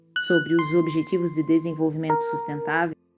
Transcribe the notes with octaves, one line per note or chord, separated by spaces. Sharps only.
F#6
C6
A#4